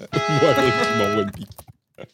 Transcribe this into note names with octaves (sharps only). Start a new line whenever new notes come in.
G#4 E5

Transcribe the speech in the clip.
moi-même qui m'envoie une pique.